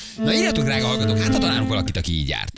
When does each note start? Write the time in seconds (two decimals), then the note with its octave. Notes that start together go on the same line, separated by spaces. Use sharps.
0.18 A3
0.71 A3
1.24 C4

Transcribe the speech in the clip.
Na írjatok, drága hallgatók, hát ha találunk valakit, aki így járt.